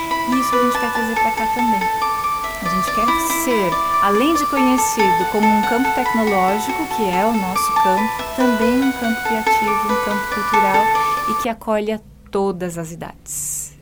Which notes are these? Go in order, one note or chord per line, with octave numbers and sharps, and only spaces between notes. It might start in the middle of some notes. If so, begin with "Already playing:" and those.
Already playing: E4
B5
D5
B4
A5
A5
A4
A4
A4
A4
D6
D6
E5
D5
D5
E4
E4
E4
D5
D6
D5
D5
A4
A4
A4
F#5
A4
F#5
A4
B5
F#4
A4
F#4
A4
A4
A4
D6
A5
B4
E5
B4
B4
F#5
F#5
A4
A4
D6
B4
B4
D5
A4
A4
D5
D5